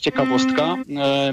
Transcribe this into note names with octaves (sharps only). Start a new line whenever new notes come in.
C4